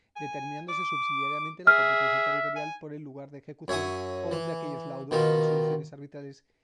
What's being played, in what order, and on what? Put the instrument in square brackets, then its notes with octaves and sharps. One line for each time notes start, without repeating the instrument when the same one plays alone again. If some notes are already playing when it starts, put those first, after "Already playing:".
[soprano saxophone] G#5
D6
[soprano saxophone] G#4 [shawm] E5 [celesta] F6
[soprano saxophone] G#5
[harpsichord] F#2 C#5 E5 G#5 D#6
E3
B2 D#3 F4